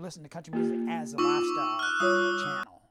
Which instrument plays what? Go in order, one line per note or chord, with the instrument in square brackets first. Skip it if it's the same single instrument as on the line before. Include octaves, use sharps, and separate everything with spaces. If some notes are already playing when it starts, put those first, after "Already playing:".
[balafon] A#3 F4 G4
[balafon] D#4 F4 [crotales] C#6 D6 E6
[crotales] F6 F#6
[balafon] G3 F4 C#5 [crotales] D#6